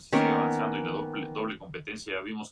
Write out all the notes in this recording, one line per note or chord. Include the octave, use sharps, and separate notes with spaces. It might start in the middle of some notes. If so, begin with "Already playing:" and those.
D#3 A#3 B3 C#4 A#4